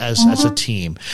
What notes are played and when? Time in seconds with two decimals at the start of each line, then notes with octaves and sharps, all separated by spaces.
0.18 A#3
0.29 C4
0.39 D4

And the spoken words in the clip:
as, as a team.